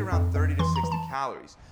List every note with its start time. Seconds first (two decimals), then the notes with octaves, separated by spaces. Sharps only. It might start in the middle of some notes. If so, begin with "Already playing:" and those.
Already playing: G#2
0.12 F2
0.36 F2
0.59 E3 C6
0.76 A#5
0.83 E3
0.92 A5